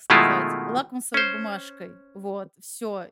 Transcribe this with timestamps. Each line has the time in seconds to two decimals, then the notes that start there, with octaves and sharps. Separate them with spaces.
0.10 B2 D#3 G#3 A3 E4 F4
1.14 C#4 C5